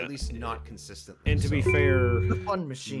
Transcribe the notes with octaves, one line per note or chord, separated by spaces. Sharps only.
D2
A1 F#2
F#4 D7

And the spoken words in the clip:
at least not consistently And to be so- fair, Fun machine.